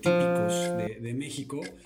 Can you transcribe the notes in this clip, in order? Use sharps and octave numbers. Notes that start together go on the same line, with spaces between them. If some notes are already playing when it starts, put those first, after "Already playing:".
F3